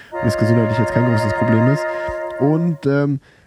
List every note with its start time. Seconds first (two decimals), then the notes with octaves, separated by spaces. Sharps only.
0.12 F4 C#5 D#5 A#5